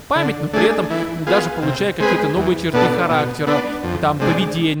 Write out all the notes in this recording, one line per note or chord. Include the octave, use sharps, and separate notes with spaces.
D3
A3 D4 G#4
E3
B3 F4 G#4
C3
G#3 C4 G#4 B4
E2
B2 B3 D4 A4
B2
B3 D4
F2
C3 G#3 D4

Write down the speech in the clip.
память, но при этом даже получая какие-то новые черты характера, там, поведения.